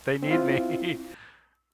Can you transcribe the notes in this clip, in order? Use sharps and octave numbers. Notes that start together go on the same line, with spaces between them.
C4 E4 F4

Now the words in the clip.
They need me.